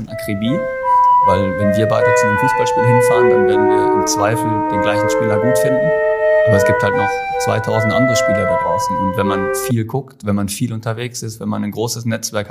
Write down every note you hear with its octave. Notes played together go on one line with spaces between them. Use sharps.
E5
C5
B5
C5
D#5
B4
A5
B4
F#4
D#4
A4
D#4
C5
A4
D#5
A4
D#5
B4
G5
B4
E5
C5
B5
C5
G4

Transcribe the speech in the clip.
und Akribie. Weil wenn wir beide zu einem Fußballspiel hinfahren, dann werden wir im Zweifel den gleichen Spieler gut finden. Aber es gibt halt noch 2000 andere Spieler da draußen. Und wenn man viel guckt, wenn man viel unterwegs ist, wenn man ein großes Netzwerk